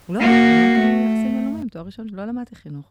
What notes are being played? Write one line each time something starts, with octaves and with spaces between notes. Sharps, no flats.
A#3 F#4
A3